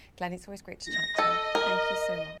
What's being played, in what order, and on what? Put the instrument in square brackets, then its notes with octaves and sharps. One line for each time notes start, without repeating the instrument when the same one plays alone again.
[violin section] A#6
[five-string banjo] A4 [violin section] D#5
[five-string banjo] A#4